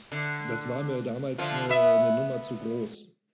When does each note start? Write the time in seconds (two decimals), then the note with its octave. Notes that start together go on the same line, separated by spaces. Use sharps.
0.12 D3
1.38 D3 F3 F4
1.69 B3 E5